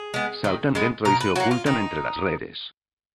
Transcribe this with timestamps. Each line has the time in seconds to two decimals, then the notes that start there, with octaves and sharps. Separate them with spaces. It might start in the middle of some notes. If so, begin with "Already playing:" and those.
Already playing: G#4
0.14 G#3 B3
0.44 D#3
0.75 G#3 B3
1.05 B2 A#4
1.21 B4
1.35 F#3 A#3 F#4
1.51 F4
1.66 D#3 D#4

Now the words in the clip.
Saltan dentro y se ocultan entre las redes.